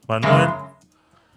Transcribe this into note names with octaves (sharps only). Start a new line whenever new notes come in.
F#2 C#3 G#3